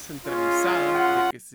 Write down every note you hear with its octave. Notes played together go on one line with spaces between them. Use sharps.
G#3 C#4 F4
F#5